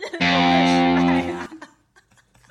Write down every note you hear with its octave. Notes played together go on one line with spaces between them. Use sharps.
F2